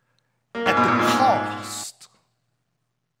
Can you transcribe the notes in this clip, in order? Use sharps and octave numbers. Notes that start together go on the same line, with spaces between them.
A#3
G#2
B2
A#2
G#2